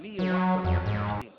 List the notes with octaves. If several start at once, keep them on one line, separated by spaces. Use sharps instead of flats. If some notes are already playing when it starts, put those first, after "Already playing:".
F#3
F2
G#2